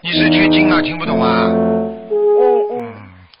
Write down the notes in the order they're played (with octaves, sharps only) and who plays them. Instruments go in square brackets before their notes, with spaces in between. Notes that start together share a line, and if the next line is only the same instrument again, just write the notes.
[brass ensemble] E2 D#4
F2 F#3 A3
G#4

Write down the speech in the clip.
你是缺金啊，听不懂啊？嗯嗯，嗯